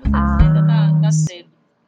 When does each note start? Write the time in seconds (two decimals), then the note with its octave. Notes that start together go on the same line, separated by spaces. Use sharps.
0.05 C#2
0.39 D#3